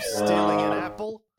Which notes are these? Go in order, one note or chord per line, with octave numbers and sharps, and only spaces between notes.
G#2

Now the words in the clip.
stealing an apple